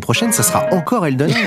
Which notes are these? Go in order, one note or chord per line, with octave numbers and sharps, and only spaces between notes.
G#3 C#5
A#3
G#3
F3 D#5
C#3
A#3